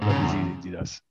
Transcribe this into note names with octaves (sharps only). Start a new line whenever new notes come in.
G#2
C#3
E2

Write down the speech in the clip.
Oder wie sehen Sie das?